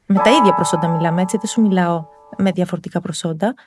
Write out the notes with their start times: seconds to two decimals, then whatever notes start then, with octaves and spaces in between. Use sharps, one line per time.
0.17 A4 D5 G#5 B5